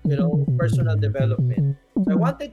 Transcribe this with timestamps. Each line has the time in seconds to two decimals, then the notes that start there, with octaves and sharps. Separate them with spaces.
0.05 C#3
0.19 E3
0.33 C#3
0.48 B2
0.62 A2
0.73 B2
0.82 A2
0.91 G#2
1.20 A2
1.38 B2
1.57 C#3
1.96 F#3
2.07 F#3
2.16 E3